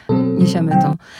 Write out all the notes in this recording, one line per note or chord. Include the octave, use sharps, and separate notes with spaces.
B2 F#3 C4 A4
B2 F#3 C4
C3 D#3 F#3 C4 G5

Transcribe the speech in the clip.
niesiemy to.